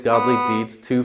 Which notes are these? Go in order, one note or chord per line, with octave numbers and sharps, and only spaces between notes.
B3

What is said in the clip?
godly deeds to